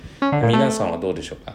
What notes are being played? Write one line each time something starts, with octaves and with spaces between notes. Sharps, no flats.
C#4
D3
A#2
A3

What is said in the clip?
皆さんはどうでしょうか？